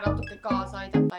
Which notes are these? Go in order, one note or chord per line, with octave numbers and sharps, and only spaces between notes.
G1 D2 D#4 D5 D#6
G#6 E7
C2 B3 C#5 D6
D#3 A3 C4 D4 D#4 G#4